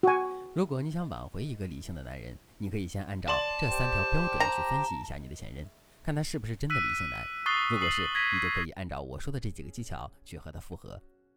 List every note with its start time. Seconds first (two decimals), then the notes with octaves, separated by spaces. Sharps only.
0.03 F#4 G#5
3.28 D5 A5 C6 F#7
3.70 G4 C5 G5
4.40 A#5
6.70 E6 F#6 B6 D#7
7.46 C#6 D#6 F#6 A6 C7 G7
7.81 D#6 C7 F#7
8.15 G#6 A#6 B6 D#7